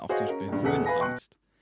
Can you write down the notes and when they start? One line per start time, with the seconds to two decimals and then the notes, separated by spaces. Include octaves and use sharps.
0.09 F#4 G#4 C5 C#5 D#5 F5
0.28 C#4 A#4
0.48 A#1 G2
0.64 A#1 E2 G#3 A4 F#5 B6
0.86 B4 F5 G#5 A#6
0.99 B2 G5 C6 C#6 F#6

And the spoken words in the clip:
Auch zum Beispiel Höhenangst.